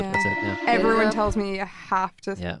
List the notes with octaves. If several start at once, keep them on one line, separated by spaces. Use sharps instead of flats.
D4 E4 F4 A#5 B6